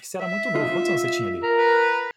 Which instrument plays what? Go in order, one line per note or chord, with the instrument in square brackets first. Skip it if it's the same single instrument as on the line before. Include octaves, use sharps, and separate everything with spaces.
[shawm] E5
[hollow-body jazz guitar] F4 D#5
[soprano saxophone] A#4
[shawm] B4